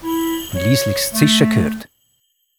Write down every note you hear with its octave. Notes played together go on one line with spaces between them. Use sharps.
E4
C#5
A3